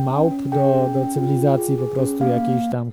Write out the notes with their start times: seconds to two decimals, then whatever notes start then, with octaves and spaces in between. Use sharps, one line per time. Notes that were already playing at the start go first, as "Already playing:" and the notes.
Already playing: G5
0.11 C#4
0.31 C#4
0.52 G#4 G5
0.73 C#4
0.94 C#4
1.16 F4
1.37 F4
1.57 G#4
1.79 G#4
1.99 C#4
2.20 A#3 F5
2.42 A#3